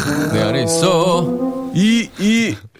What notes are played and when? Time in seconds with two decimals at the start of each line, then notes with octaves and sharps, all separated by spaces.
0.04 D3
0.15 D#3
0.27 E3
0.94 E3
1.01 F3
1.14 B3
1.25 B3
1.37 C4